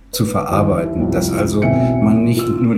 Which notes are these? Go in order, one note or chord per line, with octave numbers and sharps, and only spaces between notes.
B4
D#2 E3
E4
C2 F2
E1 B1 C4 E5 G#5 C#7
F4 E6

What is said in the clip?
zu verarbeiten. Dass also man nicht nur